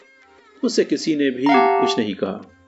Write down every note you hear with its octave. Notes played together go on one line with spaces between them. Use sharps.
G4 F5 F#5 A5 A#5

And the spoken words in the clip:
उससे किसी ने भी कुछ नहीं कहा।